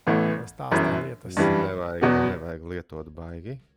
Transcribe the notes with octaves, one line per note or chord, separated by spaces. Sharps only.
A1 A2 E3 B3
G1 F#2 E3
G2 E3 G3
E2 B2 F#3 B3